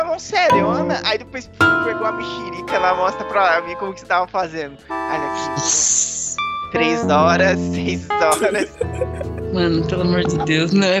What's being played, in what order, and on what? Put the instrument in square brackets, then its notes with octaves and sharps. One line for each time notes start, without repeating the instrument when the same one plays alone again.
[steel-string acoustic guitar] F#2 F3 D4 [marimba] B5
[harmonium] B2 F4 [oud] E4 [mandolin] B4 [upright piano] F6
[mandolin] C#4 D#4 A4 [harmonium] C5 G#5
[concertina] E4 G4 A5
[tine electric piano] D6
A#3
F#2
F2
G#4
[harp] E2 A#2 F#5 B5 A6 E7
F#4 G#5 A6
A2
C#2 E3 B4
F#4 A4 C#5 D5
D#3 C#4 D4 F4 F#4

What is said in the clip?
é uma seriona. Aí depois pegou a mexerica, ela mostra pra mim como que você tava fazendo. Olha aqui, três horas, seis horas. Mano, pelo amor de Deus, não é